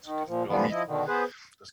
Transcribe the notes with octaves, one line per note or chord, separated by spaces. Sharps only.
D#3
A#2 F3
D3 E3 F3 G3 B3
F3 E4 D#5
B2 D3 D#3
B3 G#4 B4 C5